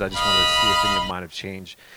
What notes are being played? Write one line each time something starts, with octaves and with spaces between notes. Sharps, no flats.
D#5 F5 B5